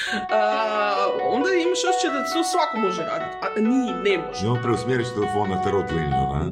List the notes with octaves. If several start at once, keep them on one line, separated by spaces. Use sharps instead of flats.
F#4
F#4
C#4
F#4
B4
F#4
B4
B4
F#4
E5
F#4
E5
A4
E5
F#4
A4
B3
A4
B3
B3
F#4
B3
F#4
F#4
F#4
B3
F#4
F#4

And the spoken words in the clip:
a, onda imaš osjećaj da to svako može raditi, a ni, ne može. I preusmjeriš telefon na tarot liniju, ne?